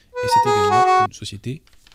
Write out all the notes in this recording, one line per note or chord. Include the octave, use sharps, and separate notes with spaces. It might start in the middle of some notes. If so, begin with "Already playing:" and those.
B4
A#5
G#4
F#4
F#4